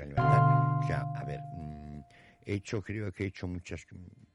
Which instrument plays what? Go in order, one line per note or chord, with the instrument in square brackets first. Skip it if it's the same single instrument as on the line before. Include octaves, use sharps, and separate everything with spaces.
[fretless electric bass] B2 D3 [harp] F5 C6